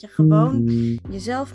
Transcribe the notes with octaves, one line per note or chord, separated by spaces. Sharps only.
D#3
A#2